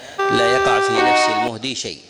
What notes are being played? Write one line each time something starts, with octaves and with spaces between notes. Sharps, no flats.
G4
D#4 F#4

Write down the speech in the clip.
لا يقع في نفس المهدي شيء.